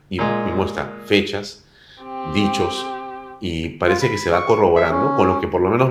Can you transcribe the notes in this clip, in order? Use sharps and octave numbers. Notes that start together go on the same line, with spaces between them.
A#2 G#3
C4 G4
F4
B5
C#6
E5
C#4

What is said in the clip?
Y, y muestra fechas, dichos, y parece que se va corroborando con lo que por lo menos